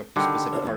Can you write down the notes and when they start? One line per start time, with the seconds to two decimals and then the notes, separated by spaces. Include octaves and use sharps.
0.16 D3 D#3 G3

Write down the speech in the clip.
a specific part